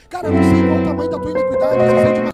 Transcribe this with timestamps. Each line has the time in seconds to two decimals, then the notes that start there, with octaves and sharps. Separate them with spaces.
0.23 F#2 F#3 C4 E4 A4
0.60 B4
0.98 B4
1.17 B4
1.35 C5
1.54 C5
1.62 D#5
1.71 B2 A3 C4 F#4 C5
1.80 D#5
1.89 C5
1.97 D#5
2.05 C5